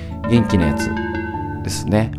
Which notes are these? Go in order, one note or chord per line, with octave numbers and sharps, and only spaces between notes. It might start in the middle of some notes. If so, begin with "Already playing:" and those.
A3
G3
A3
E4
E4
F4
E4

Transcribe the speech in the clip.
元気なやつですね。